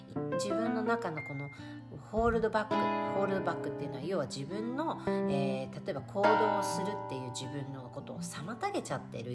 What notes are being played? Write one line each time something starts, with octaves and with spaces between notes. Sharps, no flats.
D3
C5
E4
B3
A#4
C7
G#3 D4 E4 G#4
G3
G3 D4 D#4 F5